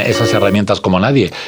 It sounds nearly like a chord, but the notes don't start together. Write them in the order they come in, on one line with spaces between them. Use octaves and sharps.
A#4 C#5 F4 D4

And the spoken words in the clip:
esas herramientas como nadie.